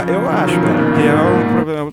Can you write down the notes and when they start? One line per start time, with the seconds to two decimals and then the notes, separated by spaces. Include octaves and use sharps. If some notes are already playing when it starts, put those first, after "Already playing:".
Already playing: C#3 F3
0.32 D#3 F#3
0.47 C#3 F3
0.63 B2 D#3
0.79 A#2 C#3
0.95 G#2 B2
1.11 A#2
1.27 A#2
1.34 G#2
1.42 A#2